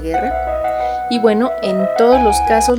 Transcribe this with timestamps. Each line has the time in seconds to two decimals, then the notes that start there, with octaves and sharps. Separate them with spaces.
0.14 F#5
0.31 E5
0.47 D#5
0.64 F#5
0.80 F#5
1.46 E5
1.63 D#5
1.79 E5
1.96 F#5
2.12 G#5
2.29 F#5
2.46 G#5